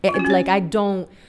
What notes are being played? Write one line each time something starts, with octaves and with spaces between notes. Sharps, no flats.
F4
C#4
F#4
C#4
C#5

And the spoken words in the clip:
It- like I don't